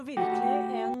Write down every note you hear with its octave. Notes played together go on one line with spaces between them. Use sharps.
A3 F#4 G4 G5